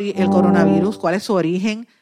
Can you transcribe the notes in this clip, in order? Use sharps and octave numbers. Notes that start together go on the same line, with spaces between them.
G2 A#2 G3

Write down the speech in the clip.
el coronavirus, cuál es su origen,